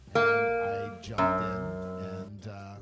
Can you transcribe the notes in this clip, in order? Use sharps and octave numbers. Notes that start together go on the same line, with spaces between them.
A#3
F#2